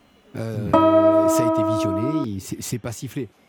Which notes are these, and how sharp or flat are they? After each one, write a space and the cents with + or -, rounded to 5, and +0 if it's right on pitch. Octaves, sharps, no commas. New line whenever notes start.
E4 -35 D#5 +40